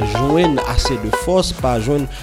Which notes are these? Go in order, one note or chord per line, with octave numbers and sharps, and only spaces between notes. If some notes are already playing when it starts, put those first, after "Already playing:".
G#4
F4
G#4
A4
B4
B4
B4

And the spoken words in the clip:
jwen ase de fos, pa jwen